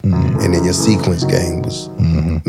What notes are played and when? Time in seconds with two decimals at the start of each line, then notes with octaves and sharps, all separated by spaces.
0.13 F#2
0.35 C#3 E3 A3
0.56 F#2
0.78 C#3 E3 A3
1.00 C3
1.22 D#3 F#3